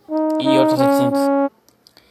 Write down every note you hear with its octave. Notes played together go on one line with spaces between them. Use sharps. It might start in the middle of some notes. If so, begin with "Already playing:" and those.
D#4
D#4
C#4
C#4